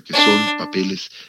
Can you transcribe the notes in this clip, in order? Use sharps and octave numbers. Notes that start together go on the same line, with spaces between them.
D4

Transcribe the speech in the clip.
que son papeles